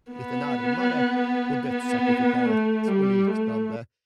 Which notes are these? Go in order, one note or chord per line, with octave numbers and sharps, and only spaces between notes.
B3
B3
A3
G3
A3